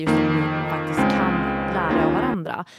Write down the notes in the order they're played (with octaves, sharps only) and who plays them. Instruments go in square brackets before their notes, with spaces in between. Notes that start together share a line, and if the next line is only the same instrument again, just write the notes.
[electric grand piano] F2 D#3 A#3
C#2 C#3 G#3 C4
D#2 D#3 A#3 C#4 F4